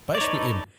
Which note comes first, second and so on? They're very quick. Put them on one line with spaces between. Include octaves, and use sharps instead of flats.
D5 C#5 D#4 B4 A4